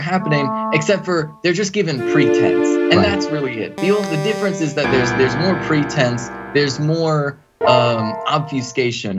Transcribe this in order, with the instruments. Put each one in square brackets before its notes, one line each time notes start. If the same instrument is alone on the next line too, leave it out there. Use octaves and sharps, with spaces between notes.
[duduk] A3
[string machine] D4 [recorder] F4 [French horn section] A4
[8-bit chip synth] G3
[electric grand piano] C2 A#2 B3 G#6 D7
[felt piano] A#4 E5 F5 A5 C6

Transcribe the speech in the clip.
happening except for they're just given pretense. And right. that's really it. The old the difference is that there's there's more pretense there's more um obfuscation